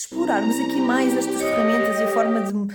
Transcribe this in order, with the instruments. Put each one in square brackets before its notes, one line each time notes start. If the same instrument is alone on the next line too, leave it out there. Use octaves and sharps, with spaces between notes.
[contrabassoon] C2 [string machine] A#5
[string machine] G4
[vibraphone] C#5 D#6 [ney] D#5